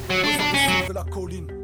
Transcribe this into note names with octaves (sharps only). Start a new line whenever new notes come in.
F#3
D4
D4
C#4
F#3